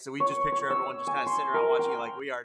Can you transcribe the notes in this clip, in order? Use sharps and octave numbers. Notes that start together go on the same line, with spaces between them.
C#5
C#5
E6
G#5
C6
A#4
G5